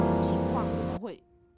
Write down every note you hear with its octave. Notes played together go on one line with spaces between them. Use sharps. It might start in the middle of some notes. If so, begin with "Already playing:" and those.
Already playing: F2 E3 G3 A#3